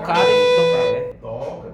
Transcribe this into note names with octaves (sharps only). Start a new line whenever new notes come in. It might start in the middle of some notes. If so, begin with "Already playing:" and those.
B4